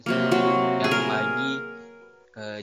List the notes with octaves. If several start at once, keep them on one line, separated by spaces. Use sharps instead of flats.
C3 F#3 A#3
F#3 F#4
G#4
A#4